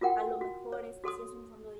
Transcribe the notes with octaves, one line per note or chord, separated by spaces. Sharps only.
F4 F#4 A#4 F#5 G5
F#4
C#5
F#4 A4 C6 D#6